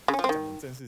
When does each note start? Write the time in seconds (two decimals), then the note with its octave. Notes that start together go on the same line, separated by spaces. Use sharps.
0.08 C#3
0.14 C#4
0.19 F3
0.24 C4
0.29 D#3